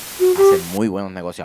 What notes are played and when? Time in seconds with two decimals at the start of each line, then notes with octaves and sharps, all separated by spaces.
0.20 F#4
0.37 G4